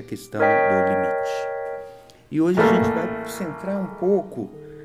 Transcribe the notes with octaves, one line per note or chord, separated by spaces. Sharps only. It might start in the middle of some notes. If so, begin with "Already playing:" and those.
A#4 C#5 D#5 G5 B6
A1 A3 A#3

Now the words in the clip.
a questão do limite. E hoje a gente vai centrar um pouco